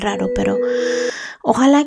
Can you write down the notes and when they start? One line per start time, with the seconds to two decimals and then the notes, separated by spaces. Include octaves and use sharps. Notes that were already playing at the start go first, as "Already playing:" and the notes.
Already playing: F#4
0.08 B3 B4
0.24 B4
0.32 B3
0.40 B4
0.51 B4
0.55 B3 A#4
0.78 E4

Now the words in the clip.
raro, pero ojalá